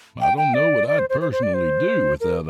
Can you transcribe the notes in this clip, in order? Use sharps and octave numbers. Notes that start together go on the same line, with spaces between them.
G5
G5
D5
D5
C5
C5
C5
C5
D5
C5
A#4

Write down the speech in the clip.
I don't know what I'd personally do without